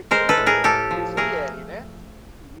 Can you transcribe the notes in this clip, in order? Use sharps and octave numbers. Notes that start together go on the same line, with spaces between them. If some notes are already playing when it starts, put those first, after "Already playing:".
G#3 A#4 C5
A4 B4
A2
G#4 A#4
A2 G4 A4
F3
A3 G#4 A#4